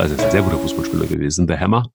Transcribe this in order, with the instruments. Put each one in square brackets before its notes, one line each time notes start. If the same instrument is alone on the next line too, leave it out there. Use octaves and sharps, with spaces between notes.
[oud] C#4 E4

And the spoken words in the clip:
Also er ist ein sehr guter Fußballspieler gewesen, der Hammer.